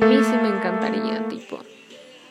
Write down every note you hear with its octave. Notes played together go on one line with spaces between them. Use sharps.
A3 A#3 A4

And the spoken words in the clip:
mí sí me encantaría, tipo,